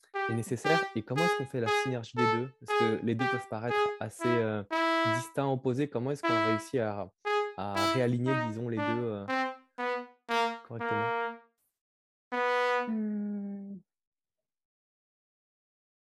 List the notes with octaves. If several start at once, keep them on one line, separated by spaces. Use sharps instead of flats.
G4
G4
G#4
G#4
A4
G#4
G4
G#4
E4
E4
E4
G#4
E4
D#4
D4
C4
B3
A#3
A#3
B3